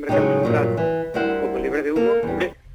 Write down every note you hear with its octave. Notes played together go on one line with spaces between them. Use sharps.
A2 C#3 F#3 G#3 D#4 G4
G2 A#2 F#3
E3
D2 G3 E4 A#4 C5 F#5
A#3 A4 A#4
E2 G3